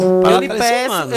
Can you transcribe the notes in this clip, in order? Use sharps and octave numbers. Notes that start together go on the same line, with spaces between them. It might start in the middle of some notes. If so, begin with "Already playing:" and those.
Already playing: F#3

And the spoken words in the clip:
Eu Parado lhe, três peço, semanas.